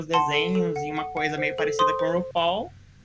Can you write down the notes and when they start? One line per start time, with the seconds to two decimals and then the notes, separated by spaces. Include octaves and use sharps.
0.14 F#5 A5 C6
0.34 A4
0.55 A4
0.76 F#5
0.97 F#5
1.17 F#5
1.38 C5
1.58 A4
1.79 C5 C6 D#6
1.99 C5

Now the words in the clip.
os desenhos em uma coisa meio parecida com o RuPaul.